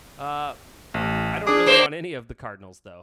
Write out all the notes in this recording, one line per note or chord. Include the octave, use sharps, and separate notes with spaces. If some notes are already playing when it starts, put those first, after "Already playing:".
A1
D4 G#4 D6
A#3 C5